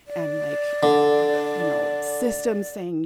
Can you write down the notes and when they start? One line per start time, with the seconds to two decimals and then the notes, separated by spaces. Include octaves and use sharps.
0.07 D5
0.83 D3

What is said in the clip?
and like you know systems saying